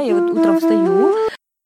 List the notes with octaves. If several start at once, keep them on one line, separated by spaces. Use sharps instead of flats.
F4
E4
E4
G4
A4